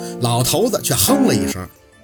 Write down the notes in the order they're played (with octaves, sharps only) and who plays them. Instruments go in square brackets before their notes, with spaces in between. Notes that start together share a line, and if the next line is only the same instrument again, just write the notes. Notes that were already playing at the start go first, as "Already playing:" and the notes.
Already playing: [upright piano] F3 A#3 F4
C#2 C#3 G#3 C#4 G#4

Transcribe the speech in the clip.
老头子却哼了一声。